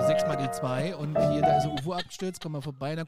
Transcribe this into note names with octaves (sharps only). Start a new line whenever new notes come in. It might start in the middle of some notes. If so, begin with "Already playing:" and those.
Already playing: F#2 F#3 D#5 F5
D#2 D3 F#3 A3 D5 E5
E5 F#5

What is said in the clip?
Sechs mal die zwei und hier, da ist ein UFO abgestürzt, komm mal vorbei, dann